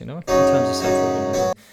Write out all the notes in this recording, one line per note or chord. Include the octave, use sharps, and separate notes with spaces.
F#2 C#3 F#3 D#4 F#4
F#2 C#3 F#3 D#4 F#4
F#3 B3 F#4